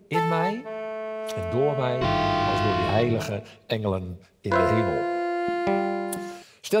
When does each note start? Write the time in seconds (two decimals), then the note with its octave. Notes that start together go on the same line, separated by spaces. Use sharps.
0.13 A4
0.66 A3
2.01 G#1 G2 D#3 F4 F#4 G5
2.45 A3
4.52 F4 B4 C5 E5
5.67 G3